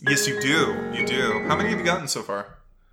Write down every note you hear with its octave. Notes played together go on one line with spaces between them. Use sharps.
G#3 G#6
A#6
F#1
G#3 C#7
B6
F2
B6
A#6